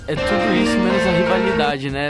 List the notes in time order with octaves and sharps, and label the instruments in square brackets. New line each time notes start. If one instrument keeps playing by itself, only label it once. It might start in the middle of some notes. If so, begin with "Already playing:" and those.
[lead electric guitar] C4 [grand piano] D4
[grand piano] F4
D#4
[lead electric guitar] A#3
[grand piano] D5
[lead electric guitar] A3 [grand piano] C5
[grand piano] C5
A#4
A#4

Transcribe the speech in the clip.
É tudo isso menos a rivalidade, né?